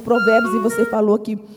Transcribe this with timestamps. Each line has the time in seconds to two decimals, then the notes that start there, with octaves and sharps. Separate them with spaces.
0.15 F6
0.44 F#4
0.69 A#4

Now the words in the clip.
Provérbios, e você falou aqui